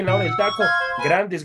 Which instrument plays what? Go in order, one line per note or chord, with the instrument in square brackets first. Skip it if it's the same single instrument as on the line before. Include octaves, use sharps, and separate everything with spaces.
[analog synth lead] A#2 [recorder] F#5
[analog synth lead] E6
[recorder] C#6
[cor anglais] F5 [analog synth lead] C6 [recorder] G#6
[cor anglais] C5
[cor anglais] B4 [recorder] G#5